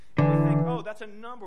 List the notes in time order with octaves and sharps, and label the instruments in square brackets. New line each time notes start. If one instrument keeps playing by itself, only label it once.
[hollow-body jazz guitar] D3 [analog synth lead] E3